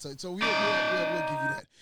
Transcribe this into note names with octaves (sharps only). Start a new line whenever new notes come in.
D#4 D5